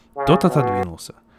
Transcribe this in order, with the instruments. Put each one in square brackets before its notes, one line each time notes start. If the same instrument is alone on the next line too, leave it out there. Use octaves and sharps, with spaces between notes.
[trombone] C#3
B2